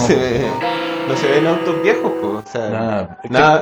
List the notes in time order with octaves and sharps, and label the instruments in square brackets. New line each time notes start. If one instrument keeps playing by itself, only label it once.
[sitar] C3
[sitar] A#3 [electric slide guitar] E4 B4 C5
[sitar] B2 F#3